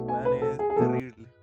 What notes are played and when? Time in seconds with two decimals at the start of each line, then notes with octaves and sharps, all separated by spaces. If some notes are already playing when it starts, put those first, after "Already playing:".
Already playing: B1 B2 F#3 A3
0.08 G#5
0.25 B4
0.42 A4
0.59 G#4
0.70 G#4
0.76 B2 A3 A4